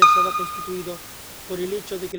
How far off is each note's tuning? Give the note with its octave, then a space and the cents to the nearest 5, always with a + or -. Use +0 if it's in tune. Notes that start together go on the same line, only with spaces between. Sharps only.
D#6 -30